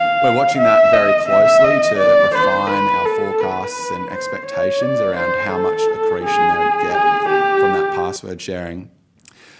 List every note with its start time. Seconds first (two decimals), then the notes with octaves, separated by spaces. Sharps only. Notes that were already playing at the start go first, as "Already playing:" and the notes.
Already playing: F5
0.58 E5
0.93 D#5
1.29 E5
1.64 D#5
2.00 D5
2.35 C5
2.70 B4
3.06 A4
3.41 B4
4.11 C5
4.47 C#5
4.82 D5
5.18 C5
5.53 A4
6.24 G#4
6.93 G#4
7.29 G4